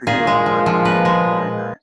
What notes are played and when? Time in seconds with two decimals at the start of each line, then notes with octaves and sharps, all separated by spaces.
0.07 A#2 G#4
0.27 G#3
0.46 F3
0.66 F3
0.85 A#2 B4
1.05 G#3